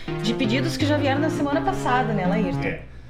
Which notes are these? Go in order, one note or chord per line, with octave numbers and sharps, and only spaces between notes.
D#3 F4
F3
C3 F3
C4
G#2 C4
F4
G#2
A#2 F3
C#3
C3 C#4
C3
G#3
C#3
C3 G#3
C#3
D#3
G#3
F3 C#4
C#4
C#3